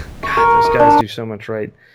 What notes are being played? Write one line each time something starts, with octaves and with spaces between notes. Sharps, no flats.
C#6
A#4
D#6
D4